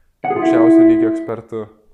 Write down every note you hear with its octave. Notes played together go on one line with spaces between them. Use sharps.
F#5
G#4
F4
E4